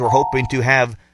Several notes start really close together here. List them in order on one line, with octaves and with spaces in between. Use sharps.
F5 A5 F#5 A#5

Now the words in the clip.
We're hoping to have